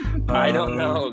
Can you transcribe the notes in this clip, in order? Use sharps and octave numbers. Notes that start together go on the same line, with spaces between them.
G#1
F#3
G2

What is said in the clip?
I don't Um, know.